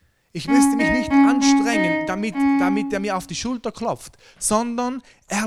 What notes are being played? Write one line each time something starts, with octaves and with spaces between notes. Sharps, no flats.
C#4
D#4
C#4
C#4
D#4
C#4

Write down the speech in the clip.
Ich müsste mich nicht anstrengen, damit, damit er mir auf die Schulter klopft, sondern er